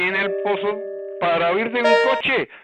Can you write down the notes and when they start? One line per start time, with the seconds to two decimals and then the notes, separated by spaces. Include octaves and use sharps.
0.11 G4 D5 D#5
1.84 A#4 D#5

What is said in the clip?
en el pozo para huir de un coche